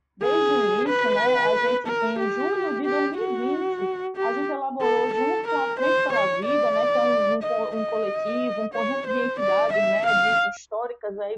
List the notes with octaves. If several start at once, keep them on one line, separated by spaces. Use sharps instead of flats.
G#4
B4
A#4
G4
G4
F#4
G4
A4
A4
A#4
C5
C#5
D5
D#5
D#5
C#5
C5
D5
E5
F5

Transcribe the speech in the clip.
desde o início, né? A gente, em julho de 2020, a gente elaborou junto com a Frente pela Vida, né, que é um, um, um, coletivo, um conjunto de entidades, né, de históricas aí